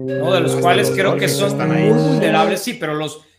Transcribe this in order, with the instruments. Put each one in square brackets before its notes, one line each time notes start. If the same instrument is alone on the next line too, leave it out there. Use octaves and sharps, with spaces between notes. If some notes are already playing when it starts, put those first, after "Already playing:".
Already playing: [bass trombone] C3
[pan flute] C#5
C5
A#4
[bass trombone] C#3
[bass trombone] D#3 [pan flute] C#5
[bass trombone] G#3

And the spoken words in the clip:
¿no? De los Hasta cuales los creo Dolphins que son muy vulnerables, sí, pero los,